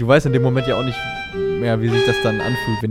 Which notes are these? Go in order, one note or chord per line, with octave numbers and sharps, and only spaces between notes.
A#4
E5
G5
G4
G4 G#5
G#3 A#5